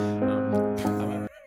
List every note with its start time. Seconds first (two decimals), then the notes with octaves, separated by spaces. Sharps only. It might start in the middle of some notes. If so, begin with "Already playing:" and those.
Already playing: G#2
0.22 C4
0.52 G#3
0.85 G#2